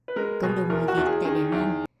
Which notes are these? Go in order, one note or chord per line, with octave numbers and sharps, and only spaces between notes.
B4
G#3 A#4
B2 G#4
E2 A#4
F#4
E2
G#4
D#3 G#4
E2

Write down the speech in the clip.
Cộng đồng người Việt tại Đài Loan–